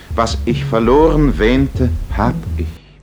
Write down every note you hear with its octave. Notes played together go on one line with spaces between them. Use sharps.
C#2
C#2
C#3
D#1
F1
F#1
C#2
E2
D1
A1
E3
D#2